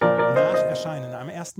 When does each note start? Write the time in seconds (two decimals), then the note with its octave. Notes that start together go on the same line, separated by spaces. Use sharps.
0.01 A#2 F3 A#4 D5
0.18 A#4 D5
0.36 C5 D#5
0.53 C5 D#5